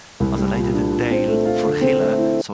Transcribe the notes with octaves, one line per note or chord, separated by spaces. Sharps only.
C2
G3
A#2
D4
A#2
C4
A3
F4
D3
C4
A3
E4